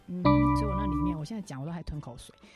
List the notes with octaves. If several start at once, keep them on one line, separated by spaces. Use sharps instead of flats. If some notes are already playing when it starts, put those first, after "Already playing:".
C2 D4 B5 D6